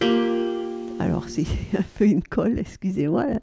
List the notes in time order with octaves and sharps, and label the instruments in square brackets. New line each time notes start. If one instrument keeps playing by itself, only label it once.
[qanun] A#3 G4 G5 [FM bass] F4